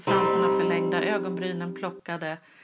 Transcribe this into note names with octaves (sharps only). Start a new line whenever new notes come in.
G3 C4 D#4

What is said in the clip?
fransarna förlängda, ögonbrynen plockade,